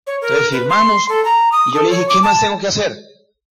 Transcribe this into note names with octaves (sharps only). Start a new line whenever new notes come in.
C#5
A#4
B4
C6
A4
A#5
D#6
A4
C#5
D6
A5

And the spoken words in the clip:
Entonces firmamos, y yo le dije, ¿qué más tengo que hacer?